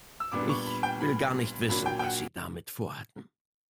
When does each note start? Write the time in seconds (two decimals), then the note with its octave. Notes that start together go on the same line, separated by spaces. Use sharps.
0.20 E6
0.32 A#2 G3 B3 D4 D6
0.49 C#6
0.67 B5
0.83 G5
1.01 B5
1.69 A#2 F#3 A#3 D4 B5
1.86 G5
1.99 G5
2.03 F#5